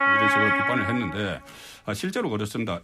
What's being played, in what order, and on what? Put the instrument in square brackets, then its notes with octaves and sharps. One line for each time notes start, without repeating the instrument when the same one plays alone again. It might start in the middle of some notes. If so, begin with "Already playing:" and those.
Already playing: [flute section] C#4